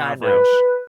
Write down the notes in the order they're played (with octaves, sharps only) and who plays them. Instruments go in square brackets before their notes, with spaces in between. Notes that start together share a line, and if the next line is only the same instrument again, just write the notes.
[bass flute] B4